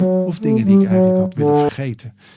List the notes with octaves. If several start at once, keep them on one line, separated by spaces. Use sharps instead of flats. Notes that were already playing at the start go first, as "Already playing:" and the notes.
Already playing: F#3
A3
G3
F#3
D3